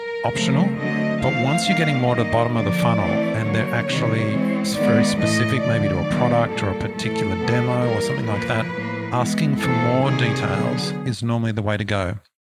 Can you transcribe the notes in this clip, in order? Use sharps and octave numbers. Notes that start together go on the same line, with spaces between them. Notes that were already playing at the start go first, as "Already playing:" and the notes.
Already playing: A#4
C#3 F3 A3 C4
D3 F#3 A3 C4 D#5
E3 A3 C4 F5
D#3 G3 A#3 F5
D#3 G3 A#3 D#5
D3 F3 A#3 D5
E3 A3 C4
D3 F#3 A#3 C#5
C3 D#3 G3
E3 G#3 C4
D#3 G#3 B3 D5
A2 E3 A3 D#5
D3 F3 G#3 D5
D#3 G3 B3
A#2 G3 A#3 A4
A2 E3 A3 A4
B2 G3 B3
E3 G3 A#3 A#4
A#2 F3 A#3 B4
A2 F3 A#3
E3 G#3 B3
A2 E3 A3 C4 A4
C3 D#3 G3 A#3 G#4
D3 F#3 B3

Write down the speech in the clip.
optional. But once you're getting more to the bottom of the funnel and they're actually very specific, maybe to a product or a particular demo or something like that, asking for more details is normally the way to go.